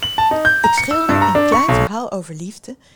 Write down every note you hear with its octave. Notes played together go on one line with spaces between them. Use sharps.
F#7
A5
D#4
G6
A#5
C#7
E6
G2
A#5
D4
C#6
B1